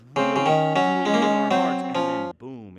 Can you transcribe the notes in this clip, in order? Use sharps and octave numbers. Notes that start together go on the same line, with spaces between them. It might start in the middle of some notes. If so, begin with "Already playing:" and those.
C#3 C4
C#3
D#3 C#4
F#3 C#4
G#3 C#4
A#3
G#3
F#3 C4
C4
F3 C#4